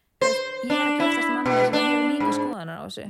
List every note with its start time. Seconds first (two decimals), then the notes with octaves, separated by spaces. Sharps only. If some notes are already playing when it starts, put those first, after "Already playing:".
0.21 C5
0.70 D4
1.00 E4
1.46 B2
1.73 D4
2.20 G#2